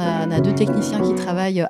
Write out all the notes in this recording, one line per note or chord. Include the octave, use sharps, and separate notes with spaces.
G#3 C#4 F4 B4
F#2 C#3 F#3 C#4
D#3 A#3 C#4 F4 B4
F#3 B3 F#4 C#5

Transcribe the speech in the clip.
a, on a, deux techniciens qui travaillent